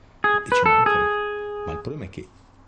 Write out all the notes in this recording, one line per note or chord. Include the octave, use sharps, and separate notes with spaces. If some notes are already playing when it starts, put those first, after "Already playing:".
G#4
B4
A4
G#4